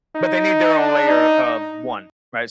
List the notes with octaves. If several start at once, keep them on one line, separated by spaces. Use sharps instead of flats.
D#4
D4
D#4